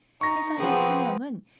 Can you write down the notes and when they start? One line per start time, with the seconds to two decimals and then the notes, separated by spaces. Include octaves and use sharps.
0.21 D#4 C#6 A#6
0.57 F3 B3 C4 G#4